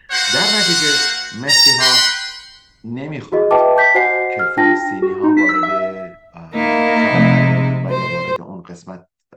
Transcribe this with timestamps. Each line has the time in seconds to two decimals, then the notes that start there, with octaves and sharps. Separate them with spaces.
0.11 A#3 F#4 C5 F#5
1.48 A#5
1.79 B4 F#5 G5 B5 C6
3.32 E4 F#4 G#4 D#5
3.51 B4 D#5 E5 G5 A5 D6
3.76 A5 D6 G6 B6
3.95 F#4 C5 D#5 F#5 G#5 C7
4.39 F6
4.57 D4 F4 G5 A5 A#6
5.02 F#4
5.23 D#4
5.37 B6
5.49 E6
5.63 E5
6.55 A#3 D#4 E4
7.13 C3 F3 G#3 A3
7.91 C5